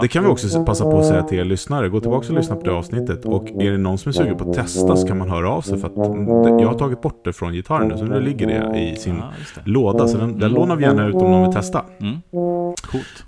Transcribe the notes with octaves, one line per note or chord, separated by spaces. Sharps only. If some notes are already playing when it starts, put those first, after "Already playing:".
B2
E3
D#3
A#2
E3
F3
B2
A2
G2
F2
F2
F#2
G2
G#2
A#2
A2
G#2
A2
A#2
B2
C#3
F#3
F3